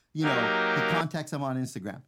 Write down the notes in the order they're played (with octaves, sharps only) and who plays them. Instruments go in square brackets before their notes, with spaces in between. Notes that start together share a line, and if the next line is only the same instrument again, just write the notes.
[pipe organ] F#3 A#3 D#4 G4 A#4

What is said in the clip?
You know, he contacts them on Instagram.